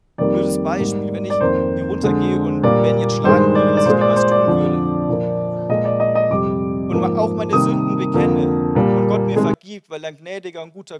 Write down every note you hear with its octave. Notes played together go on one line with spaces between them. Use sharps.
F2 D#3 G3 A#3 D5
G#2 G3 A#3
D5
F2 D#3 A#3 C5
F2 D3 G#3
A#2 G3 A#3 D5
G2 D#3 G#3 C5
D5
D5
A#2 G#3 C5
D5
C5
D5
F2 D3 F3
A#2 F3 A#3
A#2 G#3 D#5
D5
D#5
D#5
F2 C3 G3 D6
G#2 F3 A#3
C3 D#3 G3 A#3 D#6
F2 D3 F3 A#3
A#2 G3 A#3
C3 D#3 G#3